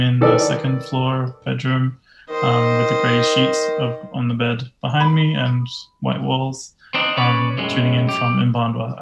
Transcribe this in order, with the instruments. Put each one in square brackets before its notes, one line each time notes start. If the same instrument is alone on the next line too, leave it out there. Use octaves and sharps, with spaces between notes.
[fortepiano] D#3 A4 B4 D5
[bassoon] D#3 [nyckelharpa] C5 D#5
[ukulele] B5
[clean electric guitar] C4 D4 D#4
C#4 B4 C#5 D5
B1 F#2 A2 G#3
G4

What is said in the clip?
in the second floor bedroom um, with the gray sheets of, on the bed behind me and white walls, um, tuning in from Mparntwe,